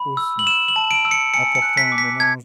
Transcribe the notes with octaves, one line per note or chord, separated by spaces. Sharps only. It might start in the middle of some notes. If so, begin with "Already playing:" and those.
Already playing: B5
E6
F#7
E6 E7
F#7
A5
D7
E6
C#7
G#5 C#7
C#7
F#6
B6
D6
B6
A5 G#6